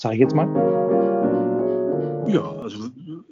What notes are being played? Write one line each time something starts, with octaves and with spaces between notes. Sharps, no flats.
C3 D#3 G#3
C#3 F#3 A#3 C#4
G3 A#3 C#4 F4
A#2 F#3 B3 D4 F4
F#3 B3 E4 G#4 C#5
D3 F3 A#3 D4
E3 G#3 C#4